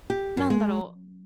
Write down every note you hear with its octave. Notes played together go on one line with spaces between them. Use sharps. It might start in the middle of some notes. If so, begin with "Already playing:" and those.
G4
F#2
G#3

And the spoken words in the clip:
なんだろ